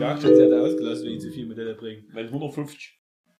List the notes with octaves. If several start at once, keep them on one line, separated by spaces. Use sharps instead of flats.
D#4 G4 A4 B4